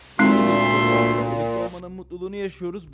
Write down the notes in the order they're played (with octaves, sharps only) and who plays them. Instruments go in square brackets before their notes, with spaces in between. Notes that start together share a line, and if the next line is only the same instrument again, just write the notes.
[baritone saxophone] D2 [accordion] A#2 [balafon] G#3 C4 D#4 [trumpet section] A3 E5 C6